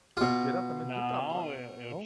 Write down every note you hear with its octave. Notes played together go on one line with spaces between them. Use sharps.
B2 F4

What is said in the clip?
Tá diretamente do Não, trabalho. eu, eu Não?